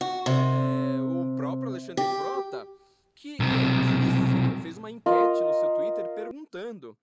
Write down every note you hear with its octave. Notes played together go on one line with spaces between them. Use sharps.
F#4
C3
G4
B1 C3
F4 A#4 D#5